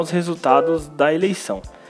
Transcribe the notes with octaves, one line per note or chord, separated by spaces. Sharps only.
B4